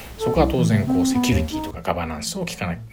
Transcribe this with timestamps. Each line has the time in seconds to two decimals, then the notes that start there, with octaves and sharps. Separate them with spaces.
0.20 A4
0.35 C2
0.58 E3
0.71 C3
0.87 C4
1.14 B3
1.31 D#2
1.51 D#4